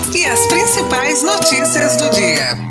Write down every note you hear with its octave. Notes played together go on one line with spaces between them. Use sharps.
G4 A#4
G3
G3 B4
B3
E4 E5
B2
B2 D#5
A#3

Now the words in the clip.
e as principais notícias do dia.